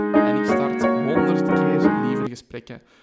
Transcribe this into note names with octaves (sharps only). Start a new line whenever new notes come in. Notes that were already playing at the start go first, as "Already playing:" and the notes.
Already playing: G#3 D#4 G#4
G#3 D#4 G#4 D#5
A#3 F#4 C#5
A#3 F#4 C#5
D#3 F#3 C#4 F#4 A#4
D#3 F#3 C#4 F#4 A#4
D#3 G#3 D#4 G#4